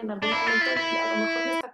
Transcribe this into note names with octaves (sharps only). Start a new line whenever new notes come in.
D4
E4
F4
E4
E4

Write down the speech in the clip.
en algún momento y a lo mejor me está